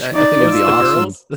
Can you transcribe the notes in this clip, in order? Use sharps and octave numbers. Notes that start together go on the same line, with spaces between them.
D#4 D5
F4 E6